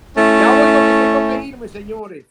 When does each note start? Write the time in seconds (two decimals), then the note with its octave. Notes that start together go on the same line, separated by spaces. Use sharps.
0.16 A3 C#4 E4